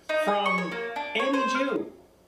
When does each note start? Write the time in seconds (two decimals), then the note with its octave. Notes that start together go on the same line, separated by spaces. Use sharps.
0.09 D#4
0.28 G#4
0.46 C#6
0.58 C#5
0.72 A#3
0.96 D4
1.20 C#5
1.34 C5
1.55 F6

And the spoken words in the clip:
from any Jew.